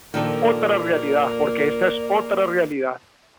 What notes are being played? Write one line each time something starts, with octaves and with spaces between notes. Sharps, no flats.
A#2 D#3 F3 A#3 D4 A4 A#4 D5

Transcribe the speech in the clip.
otra realidad, porque esta es otra realidad.